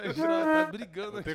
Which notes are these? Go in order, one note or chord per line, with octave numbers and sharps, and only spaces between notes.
D#4
E4
D#4